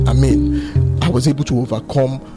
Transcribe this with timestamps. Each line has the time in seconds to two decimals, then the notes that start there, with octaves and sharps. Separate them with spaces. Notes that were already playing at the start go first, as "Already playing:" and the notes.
Already playing: C2 C3
0.30 D4
0.75 F2 C3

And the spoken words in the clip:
I mean I was able to overcome